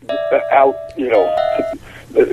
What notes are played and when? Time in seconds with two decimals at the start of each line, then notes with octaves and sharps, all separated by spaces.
0.09 D5 E5
1.14 D#5 F5
1.37 E5 F#5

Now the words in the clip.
out. You know.